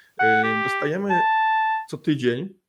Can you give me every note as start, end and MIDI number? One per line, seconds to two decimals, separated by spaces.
0.20 0.40 78
0.44 0.86 67
1.10 1.80 81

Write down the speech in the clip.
Y, dostajemy co tydzień